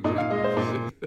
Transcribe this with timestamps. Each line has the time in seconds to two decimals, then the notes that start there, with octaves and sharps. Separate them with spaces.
0.04 A#2 D#4
0.18 F5
0.30 G#3 D#5
0.44 C5
0.57 A#2